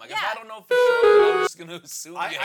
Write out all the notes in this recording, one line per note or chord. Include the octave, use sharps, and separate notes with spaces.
B4
A#4
G#4
F#4